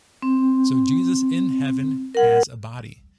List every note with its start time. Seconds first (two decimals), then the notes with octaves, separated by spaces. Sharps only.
0.22 C4
2.15 A#4 F#5